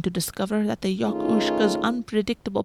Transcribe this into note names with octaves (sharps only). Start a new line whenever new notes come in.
D#3 A3 C#4 D#4 F4 G#4